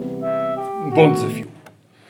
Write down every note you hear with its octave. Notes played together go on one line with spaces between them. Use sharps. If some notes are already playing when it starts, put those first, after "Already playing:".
Already playing: E2 C3 G3 B3
E5
G4
B2 A3 F#4